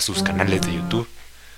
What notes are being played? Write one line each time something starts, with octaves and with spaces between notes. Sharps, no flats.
F#2 C#3 G3
F3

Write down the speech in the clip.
sus canales de YouTube.